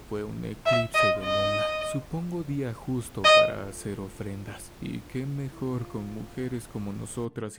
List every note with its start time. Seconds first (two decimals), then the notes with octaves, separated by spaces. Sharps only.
0.66 E5
0.95 D#5
1.23 D#5
3.25 D#5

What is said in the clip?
fue un eclipse de luna, supongo día justo para hacer ofrendas, y qué mejor con mujeres como nosotras